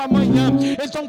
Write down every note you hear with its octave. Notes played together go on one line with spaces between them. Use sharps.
C2
C3
C#4